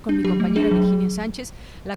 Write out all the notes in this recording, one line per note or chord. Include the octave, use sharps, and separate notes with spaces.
D4
F#3 G4
A3
D4 G#4
F#3